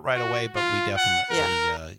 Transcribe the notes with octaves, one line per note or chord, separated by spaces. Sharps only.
F#4
F4
F#5
A#4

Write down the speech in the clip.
right away, but we definitely uh,